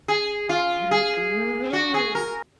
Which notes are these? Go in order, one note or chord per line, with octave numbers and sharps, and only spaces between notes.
G#4
F4
G#4
F#4
G#4
A#4